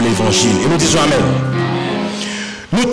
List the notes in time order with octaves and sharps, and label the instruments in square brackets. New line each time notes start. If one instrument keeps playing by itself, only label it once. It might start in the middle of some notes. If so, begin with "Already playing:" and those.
Already playing: [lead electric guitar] G2
[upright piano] F#3
B3
E2
C3
[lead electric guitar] G#2 [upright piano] F3
[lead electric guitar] F#2
[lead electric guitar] F2 [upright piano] G#3